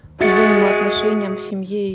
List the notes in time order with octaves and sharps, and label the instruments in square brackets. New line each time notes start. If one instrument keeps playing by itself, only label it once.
[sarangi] G#3 [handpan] F#4 [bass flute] G#4 [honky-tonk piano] E5 A6 C#7